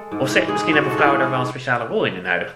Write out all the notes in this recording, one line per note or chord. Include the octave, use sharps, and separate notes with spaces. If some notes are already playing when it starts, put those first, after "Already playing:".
Already playing: G#3 A4
G#2
E3
G#3 G#4
G#2
F#4
G#2
A4
G#4
E3
G#3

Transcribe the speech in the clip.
Of zeg je misschien hebben vrouwen daar wel een speciale rol in in de huidige